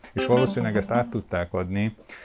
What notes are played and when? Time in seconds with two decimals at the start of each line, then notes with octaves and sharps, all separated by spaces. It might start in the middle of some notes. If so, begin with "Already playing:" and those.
0.18 C4 G4
0.33 A3
0.37 D4
0.47 G3
0.61 F3
0.75 G3
0.95 A#3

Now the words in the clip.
És valószínűleg ezt át tudták adni